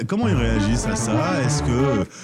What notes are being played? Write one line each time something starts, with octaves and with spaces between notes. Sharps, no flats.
G#2
A1
D4
F#1
A3
A#2
D#4
C#4
D3
D2
C#4